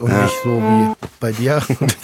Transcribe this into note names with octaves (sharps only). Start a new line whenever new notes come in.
C5
A3